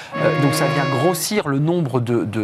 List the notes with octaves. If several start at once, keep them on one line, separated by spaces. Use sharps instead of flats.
D#3 F4 C#5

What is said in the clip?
donc ça vient grossir le nombre